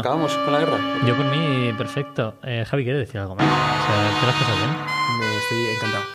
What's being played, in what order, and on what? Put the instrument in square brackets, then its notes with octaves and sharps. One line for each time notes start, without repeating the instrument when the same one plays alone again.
[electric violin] C#4 D5
[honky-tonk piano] D2 G#2 B2 [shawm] D#4
[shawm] C6
B4
G4